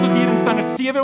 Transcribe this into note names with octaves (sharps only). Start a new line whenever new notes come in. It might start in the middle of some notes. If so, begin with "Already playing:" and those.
Already playing: F#3 B3 E4
E3
A4
B3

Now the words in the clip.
tot hier in standaard 7.